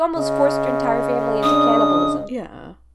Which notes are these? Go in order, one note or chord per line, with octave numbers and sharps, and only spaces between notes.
C#3 D#5
D4 D#6